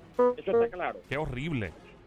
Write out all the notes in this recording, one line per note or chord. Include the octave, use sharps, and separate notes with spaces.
B3
A#3